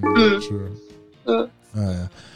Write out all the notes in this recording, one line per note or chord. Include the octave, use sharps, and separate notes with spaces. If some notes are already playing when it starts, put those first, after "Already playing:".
D#4 G#4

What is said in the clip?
嗯，是，嗯，哎，